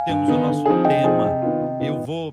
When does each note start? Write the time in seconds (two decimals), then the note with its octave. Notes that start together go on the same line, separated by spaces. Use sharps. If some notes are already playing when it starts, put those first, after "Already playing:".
Already playing: F5 G#5
0.09 G2
0.28 D#3 B3 D#4
0.47 D3
0.66 F3 C4 D#4 G#4
0.85 D3 D#5 G5
1.04 F3 C4 D#4 G#4
1.23 C3
1.42 D#3 B3 F4
1.61 C3
1.79 D#3 B3 F4